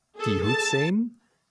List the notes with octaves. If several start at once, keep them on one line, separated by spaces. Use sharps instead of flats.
G#4 A4
A5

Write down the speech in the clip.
die goed zijn,